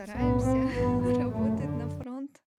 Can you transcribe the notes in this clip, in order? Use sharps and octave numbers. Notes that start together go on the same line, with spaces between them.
B1 A2 B3
C4
A1 G2 B3
B3
F#1 F#2 A3
D3